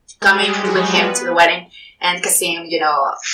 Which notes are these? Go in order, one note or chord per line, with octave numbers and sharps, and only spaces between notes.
G#3 G#4
G3 G4
F#3 F#4
F3 F4
F#3 F#4
B3 B4